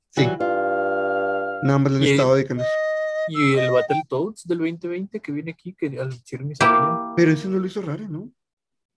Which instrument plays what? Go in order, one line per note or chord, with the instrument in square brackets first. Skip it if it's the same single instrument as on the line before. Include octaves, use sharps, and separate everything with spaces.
[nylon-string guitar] E3 F#3 F#4 [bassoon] G3
[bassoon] G2 [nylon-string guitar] F4 [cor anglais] F5
[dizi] D#5
E6
D#5
G5
[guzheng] A#3 E4 G4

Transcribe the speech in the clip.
Sí. Nada más le han estado dedicando a eso. Y el Battletoads del 2020 que viene aquí, que al chile ni sabía. Pero ese no lo hizo Rare, ¿no?